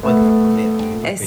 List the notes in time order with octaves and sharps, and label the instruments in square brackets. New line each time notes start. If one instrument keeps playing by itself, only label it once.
[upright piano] A3 B3